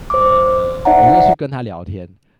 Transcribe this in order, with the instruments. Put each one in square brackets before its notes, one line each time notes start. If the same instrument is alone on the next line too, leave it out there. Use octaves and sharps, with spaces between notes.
[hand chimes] C5 D6
D#4 C5 D5 E5 F#5 A#5